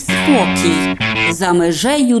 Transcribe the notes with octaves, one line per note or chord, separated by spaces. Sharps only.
F#2
A2
A2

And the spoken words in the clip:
спокій за межею